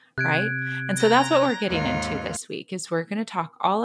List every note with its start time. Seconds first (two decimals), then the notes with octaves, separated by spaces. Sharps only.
0.18 C3 F#6 G#6 D7
0.97 A#5 G6 A#6
1.67 D#2 G#2 F4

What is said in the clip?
right? And so that's what we're getting into this week is we're going to talk all